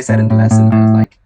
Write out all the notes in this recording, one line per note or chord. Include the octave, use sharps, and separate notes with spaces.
A2
A2
A2
A2